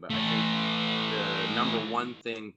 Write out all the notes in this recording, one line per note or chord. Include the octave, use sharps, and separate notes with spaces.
E3 A3